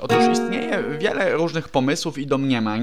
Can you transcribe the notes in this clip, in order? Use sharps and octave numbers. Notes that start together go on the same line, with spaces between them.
A#3 F#4 G#4